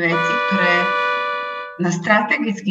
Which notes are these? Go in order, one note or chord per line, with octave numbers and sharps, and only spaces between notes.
B4 D5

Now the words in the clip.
veci, ktoré na strategicky